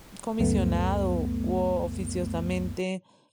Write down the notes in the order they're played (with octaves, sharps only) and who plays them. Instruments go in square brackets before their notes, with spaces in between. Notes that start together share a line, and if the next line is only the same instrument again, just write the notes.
[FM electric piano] C#2 F#2 A3 B3